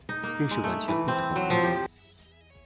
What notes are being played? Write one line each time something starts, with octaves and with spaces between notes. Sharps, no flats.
D#4
A#3
G#3
A3
E3
C4
F#3
F3
G4